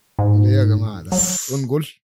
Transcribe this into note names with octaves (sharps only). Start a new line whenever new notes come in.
G#2
F#3